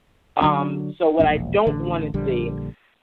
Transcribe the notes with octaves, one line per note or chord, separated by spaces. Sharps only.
D3 D#3 F#3 D4
E1 A#1 D4
A1 D3
A#1 D3 G3